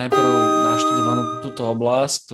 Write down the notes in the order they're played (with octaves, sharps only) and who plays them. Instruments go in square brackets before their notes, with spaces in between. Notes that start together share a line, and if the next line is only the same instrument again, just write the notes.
[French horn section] D#4 [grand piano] G4 [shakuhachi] D#6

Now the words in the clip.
najprv naštudovanú túto oblasť,